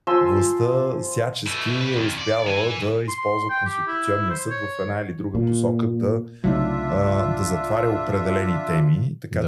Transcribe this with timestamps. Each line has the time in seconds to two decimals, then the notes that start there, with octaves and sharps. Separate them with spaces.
0.07 F3 G#5 C6 E6
1.47 B2 A3
1.81 G3 B4
1.95 F2 D#3
2.19 D5
2.47 E3 G#5
3.09 C6
3.50 G5
3.66 G4
3.87 E4
4.30 C5
4.51 C#5
5.35 A#2
6.44 C2 C#3 F#3 A3 D4 D#4 F4 E5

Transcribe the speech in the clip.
властта всячески е успявала да използва Конституционния съд в една или друга посока да, а, да затваря определени теми, така Да.